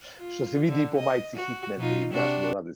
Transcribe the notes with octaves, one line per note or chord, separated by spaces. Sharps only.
F4
D3
D#5
F#4
B2 D#4 F4
C3 D4 F#4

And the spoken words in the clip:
što se vidi i po majici Hitman i znaš, mu radili